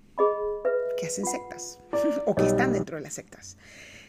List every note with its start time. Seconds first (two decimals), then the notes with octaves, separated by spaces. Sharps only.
0.18 G#4 D#5 B5
0.65 B4 E5
1.23 F4 F#5
1.93 E4 D5
2.37 B1 G3 A#4 C#5 D#5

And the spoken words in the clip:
que hacen sectas o que están dentro de las sectas.